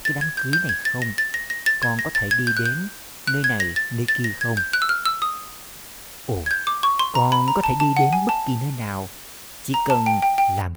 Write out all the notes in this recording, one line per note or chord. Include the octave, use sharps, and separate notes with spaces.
A6
G#6
G6
G6
G#6
A6
A#6
A6
A#6
A#6
A6
G#6
A#6
A6
G#6
G6
F#6
G6
F#6
G#6
A#6
A6
A6
A#6
G#6
G6
F#6
E6
F6
E6
D#6
G#6
G6
D6
C#6
C6
A#5
B5
A#5
A5
A5
F#5
G#5
A5
A#5
A5
G5
G5
G5